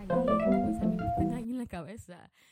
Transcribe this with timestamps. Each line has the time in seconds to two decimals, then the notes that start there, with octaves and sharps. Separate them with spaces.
0.10 F3 B3 C5
0.28 A2 D5
0.40 E5
0.45 G3 B3
0.52 F5
0.64 A2
0.81 F3 A3
0.99 A2 F5
1.17 E3 G3 B3